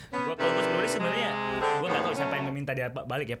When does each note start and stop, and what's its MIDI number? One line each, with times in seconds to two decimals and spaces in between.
0.13 0.29 59
0.13 0.29 61
0.38 0.97 48
0.38 0.97 51
0.38 0.97 62
0.38 0.97 64
0.38 0.97 69
0.38 0.97 71
0.98 1.59 48
0.98 1.59 56
1.60 1.78 50
1.60 1.78 56
1.60 1.78 60
1.86 2.11 39
1.86 2.11 45
1.86 2.11 49
1.86 2.11 53
1.86 2.11 59
2.17 2.47 47
2.17 2.47 54
2.17 2.47 57
2.17 2.47 61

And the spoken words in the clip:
Gua kalau gue pribadi sebenarnya gue nggak tahu siapa yang meminta dia ba- balik ya.